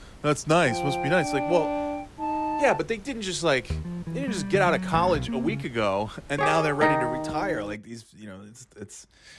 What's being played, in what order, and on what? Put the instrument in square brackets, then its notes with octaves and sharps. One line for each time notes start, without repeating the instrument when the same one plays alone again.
[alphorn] F3 [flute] G5
[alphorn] D4
[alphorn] D#4 [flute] A5
[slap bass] D#2
F3
E3
G3
D3
F#3
A1
B1
A#3
C#3
[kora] G4 G#4 C#5
D#3 D#4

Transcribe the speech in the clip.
that's nice. Must be nice. Like, well, yeah, but they didn't just like they didn't just get out of college a week ago and now they're ready to retire. Like these, you know, it's it's